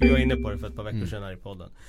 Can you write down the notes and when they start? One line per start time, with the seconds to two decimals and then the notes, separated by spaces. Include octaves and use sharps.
0.02 C2 A#3 B3 G4 D7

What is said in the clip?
Vi var inne på det för ett par veckor Mm. sedan här i podden.